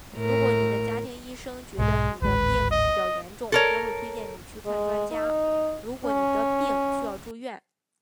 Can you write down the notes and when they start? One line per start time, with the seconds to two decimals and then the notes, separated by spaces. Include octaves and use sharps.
0.15 A2 A#4
1.78 B1 G#2 G#3
2.22 D1 G#1 G#3 B4
2.71 D#5
3.52 A4 A#4 C#5
4.65 G#3
5.12 D#4
6.05 C#4